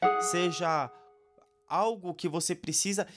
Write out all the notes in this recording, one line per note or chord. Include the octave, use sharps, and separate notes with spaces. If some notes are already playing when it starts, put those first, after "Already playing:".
G#4 F#5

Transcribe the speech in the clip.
seja algo que você precisa.